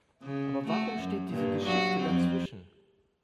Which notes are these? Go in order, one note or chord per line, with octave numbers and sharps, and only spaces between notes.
C#3
A3 F#4
F#2
G2 A#2
F#3 F#4
F2 C4